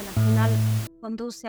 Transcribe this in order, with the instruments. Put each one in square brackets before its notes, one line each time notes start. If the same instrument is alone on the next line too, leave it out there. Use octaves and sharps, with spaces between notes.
[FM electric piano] A2